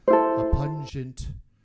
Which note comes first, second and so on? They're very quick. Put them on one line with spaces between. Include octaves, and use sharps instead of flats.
C5 E4 A4